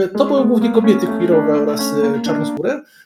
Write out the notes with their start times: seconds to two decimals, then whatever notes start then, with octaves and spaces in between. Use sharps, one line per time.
0.15 G#3
0.37 B3
0.61 A#3
0.84 C#4
1.08 A3
1.32 D4
1.56 A3
1.79 C#4
2.02 A#3
2.26 D4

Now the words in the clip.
to były głównie kobiety queerowe oraz czarnoskóre,